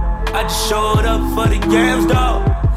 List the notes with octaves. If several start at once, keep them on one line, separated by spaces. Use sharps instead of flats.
A4 E5
C4 E4
G#3 E4
F4 G4